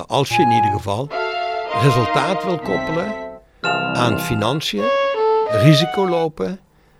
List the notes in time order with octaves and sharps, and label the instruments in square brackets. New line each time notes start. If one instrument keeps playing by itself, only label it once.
[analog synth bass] A#2 [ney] G#5
[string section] F#4 A4 E5 F5
D#4 A#4 D#5 F5 C6
B1 C4 A4 E5 B6
[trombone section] C2 [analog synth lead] E3 [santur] F3 G#3 F4 [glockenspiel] F6 E7 F7
[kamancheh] C#5
A4
D#5
F#5